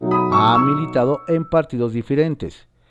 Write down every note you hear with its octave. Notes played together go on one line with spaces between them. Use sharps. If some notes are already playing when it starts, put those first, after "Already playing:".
Already playing: B2 F#3 A3 D#4
B5 D#6
C#6 E6
C#6 E6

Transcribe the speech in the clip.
ha militado en partidos diferentes,